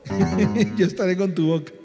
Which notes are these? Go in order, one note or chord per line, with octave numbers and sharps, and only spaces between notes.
G2
E2
F#2
G#2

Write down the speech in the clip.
yo estaré con tu boca.